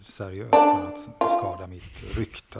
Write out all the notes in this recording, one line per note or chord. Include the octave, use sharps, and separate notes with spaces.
D4
F4